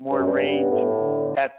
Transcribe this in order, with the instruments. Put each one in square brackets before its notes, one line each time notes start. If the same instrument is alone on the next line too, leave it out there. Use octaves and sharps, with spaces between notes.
[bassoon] G2 [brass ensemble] C#4
[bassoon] F#2
G2
[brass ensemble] B3
[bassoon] A2
[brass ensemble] D3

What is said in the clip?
more range at